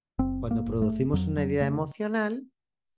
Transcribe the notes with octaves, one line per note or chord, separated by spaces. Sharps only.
F#1 C4
A#3
F#1
A3
F2 F#3
F#3
C#3 A3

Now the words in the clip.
cuando producimos una herida emocional,